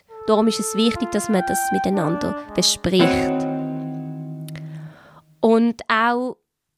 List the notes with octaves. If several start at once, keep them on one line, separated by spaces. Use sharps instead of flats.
A4
F4
G5
D4
G#3
D#3 E3 C4 F#4 C#5